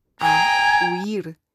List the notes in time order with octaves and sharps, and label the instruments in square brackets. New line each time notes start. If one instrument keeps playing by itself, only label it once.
[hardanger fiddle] G5 A#5 [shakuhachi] G#5